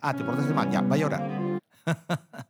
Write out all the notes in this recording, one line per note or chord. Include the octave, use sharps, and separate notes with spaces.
C3 E3 G3 B3 C#4
D3 G3 C4 C#4
A#3
A#3
B3
F4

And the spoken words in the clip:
Ah, te portaste mal, ya, vaya a orar.